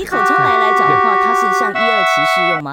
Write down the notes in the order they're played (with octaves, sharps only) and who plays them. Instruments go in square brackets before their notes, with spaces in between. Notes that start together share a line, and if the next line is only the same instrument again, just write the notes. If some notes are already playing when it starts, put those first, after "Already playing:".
[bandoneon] F#4 G4
E5 F#5 C#6 E6